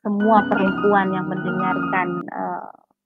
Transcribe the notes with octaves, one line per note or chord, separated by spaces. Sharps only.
B3 F#6
C#3 F#6
D#4 F6
F6
F3
D#6
D#4
D#3
D#3
F#6
A#3
F6
C#4 D#6
F6
F3
D#6
F3